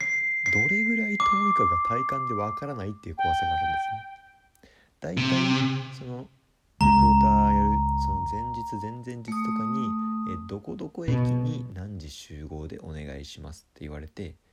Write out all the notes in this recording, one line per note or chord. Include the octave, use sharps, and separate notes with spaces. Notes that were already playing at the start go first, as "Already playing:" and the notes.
C7
C7
D6
G5
C3
C#2 C#3 G#3 A#5
A3 D#6
B2